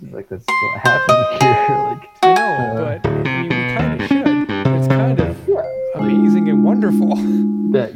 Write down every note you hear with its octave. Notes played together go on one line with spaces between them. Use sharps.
C6
C5
D#5
G#4
F#4
G#5
D1
C3
B2
D#2
G2
C#4
D4
G2
C3
C3
E2
C5
G#3 D4 E4 F4